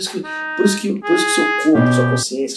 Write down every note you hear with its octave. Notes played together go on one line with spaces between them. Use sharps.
D#4
G#4
B2 C#4 G4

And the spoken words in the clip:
isso que, por isso que, por isso que seu corpo, sua consciência,